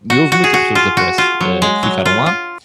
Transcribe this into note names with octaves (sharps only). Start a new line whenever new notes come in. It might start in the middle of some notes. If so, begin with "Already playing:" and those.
F#4
F#4
G#4
F#4
F4
F#4
F4
F#3
G#3
F#3
F4
F4